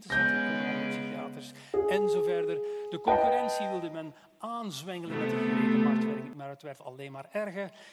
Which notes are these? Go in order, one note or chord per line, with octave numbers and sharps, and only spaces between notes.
C#3 G#3 B3 G6 A#6
G#4
B4 D#5 G5 A5
C3 A3 B3